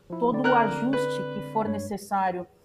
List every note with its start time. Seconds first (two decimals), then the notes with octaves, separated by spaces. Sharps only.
0.10 F3 E4
0.32 D3 C4 D5
0.44 A#4 F#6
0.93 B4
1.65 G2 C#5